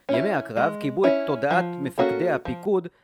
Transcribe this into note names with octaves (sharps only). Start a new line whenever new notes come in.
C#4 E4
G#3
C#4 E4
F3
A#3 C#4 F#4 A4
F3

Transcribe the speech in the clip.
ימי הקרב קיבו את תודעת מפקדי הפיקוד